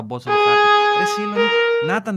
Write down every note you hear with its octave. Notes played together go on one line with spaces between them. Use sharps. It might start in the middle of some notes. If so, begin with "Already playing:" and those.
G#4
A#4